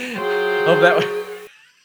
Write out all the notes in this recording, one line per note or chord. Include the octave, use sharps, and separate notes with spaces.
F#3 F4 G#4 C5 G5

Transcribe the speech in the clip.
Hope that